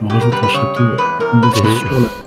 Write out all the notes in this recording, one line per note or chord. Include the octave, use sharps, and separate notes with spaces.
B2 G4
A#4
G3 B4
B4
C#3 C#5
G#3
E2 B4
E2 A#4
B2 B4
C#5
G#3 B4
B4
E2